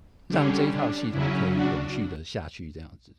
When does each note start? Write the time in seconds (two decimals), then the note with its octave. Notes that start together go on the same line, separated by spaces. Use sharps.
0.29 D3 G3 C#4 D4
0.70 D4
1.11 C#3 F#3 C#4 E4
1.53 D4 F#4